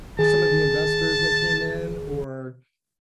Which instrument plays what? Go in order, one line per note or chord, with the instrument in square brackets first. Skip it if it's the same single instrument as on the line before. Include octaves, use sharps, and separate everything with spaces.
[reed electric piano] D#3 G#4 [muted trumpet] A5